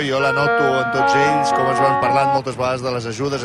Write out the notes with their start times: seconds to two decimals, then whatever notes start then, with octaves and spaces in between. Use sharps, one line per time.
0.19 A#4
0.45 A#3
0.72 A#4
0.98 C#4
1.25 A#3
1.51 F#4
1.77 C#4
2.04 C#4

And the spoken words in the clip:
Jo la noto en tots ells, com ens van parlant moltes vegades de les ajudes,